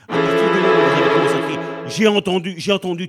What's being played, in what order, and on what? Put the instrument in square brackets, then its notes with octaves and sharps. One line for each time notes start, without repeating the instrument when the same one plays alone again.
[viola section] E3 F3 C#4 E4 G#4 A4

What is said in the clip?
À partir du moment où vous avez commencé à crier, j'ai entendu,